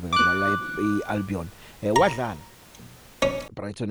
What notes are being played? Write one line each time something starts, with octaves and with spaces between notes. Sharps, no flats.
D6 F#6
A#5
C#4